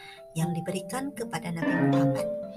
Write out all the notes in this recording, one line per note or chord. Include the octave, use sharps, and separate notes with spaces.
D4
D#4
C#3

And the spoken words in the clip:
yang diberikan kepada Nabi Muhammad.